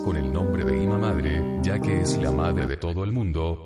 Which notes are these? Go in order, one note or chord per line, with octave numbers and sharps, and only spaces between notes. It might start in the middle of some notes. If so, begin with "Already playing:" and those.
Already playing: G3 D#4
G3
B3
G3
D#4
C3
G3
C3
D#3
C3
G3